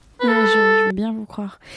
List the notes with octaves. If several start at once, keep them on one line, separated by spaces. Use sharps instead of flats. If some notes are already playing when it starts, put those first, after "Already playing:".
B4
A4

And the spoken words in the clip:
je, veux bien vous croire.